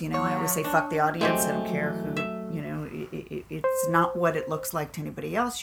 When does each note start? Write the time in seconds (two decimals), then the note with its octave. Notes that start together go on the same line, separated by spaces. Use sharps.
0.14 C#5
0.64 D4
1.21 F#3 G#3 A3 C4 G4
2.17 E5
3.64 C5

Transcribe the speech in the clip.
You know, I always say, "Fuck the audience." I don't care who. You know, it, it, it's not what it looks like to anybody else.